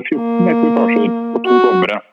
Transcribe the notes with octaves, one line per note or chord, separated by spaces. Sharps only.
A#3
F#4